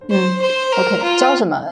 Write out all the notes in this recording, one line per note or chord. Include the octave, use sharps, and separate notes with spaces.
C5
C5
A#4
F4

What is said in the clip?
嗯，OK，教什么？